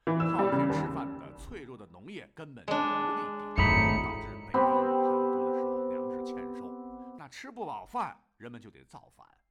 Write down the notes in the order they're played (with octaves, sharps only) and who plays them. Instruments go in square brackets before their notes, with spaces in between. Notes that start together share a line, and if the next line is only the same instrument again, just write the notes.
[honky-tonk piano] E3
E6
G3
C#3
D#2
[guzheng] G#3 D4
[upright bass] D1 G#1 [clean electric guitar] A2 D#4 B5 [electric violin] C#7
[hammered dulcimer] B3 C4 G4 B5